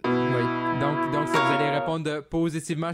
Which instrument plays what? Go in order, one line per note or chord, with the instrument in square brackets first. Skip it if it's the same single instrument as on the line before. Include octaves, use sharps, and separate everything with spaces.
[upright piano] B2 [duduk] E4
[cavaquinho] A#4 C#5 F5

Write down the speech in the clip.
Oui. Donc, donc ça vous allez répondre positivement.